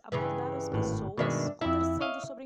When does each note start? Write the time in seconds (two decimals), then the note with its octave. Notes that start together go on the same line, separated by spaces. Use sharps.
0.12 G2 C#3 E3
0.72 G#1 A2
1.18 G2 B2 D#3 G#3 D4 E5
1.61 F2 E4 E5
2.01 C#5 D#5 F5